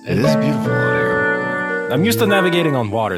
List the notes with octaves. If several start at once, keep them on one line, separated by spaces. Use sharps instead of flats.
D#3 A3 C#5 D#5
B2 F#3 D4 A4
A#4
G3 E4 F#4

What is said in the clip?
It is beautiful out here. I'm used to navigating on water.